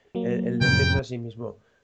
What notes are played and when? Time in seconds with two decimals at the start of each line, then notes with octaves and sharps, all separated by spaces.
0.15 F#3 A#3
0.61 F2 A2 C3 C#4 G5